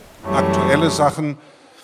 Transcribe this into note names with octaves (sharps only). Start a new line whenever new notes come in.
F#2 E3 F#3 G3 A3 C#5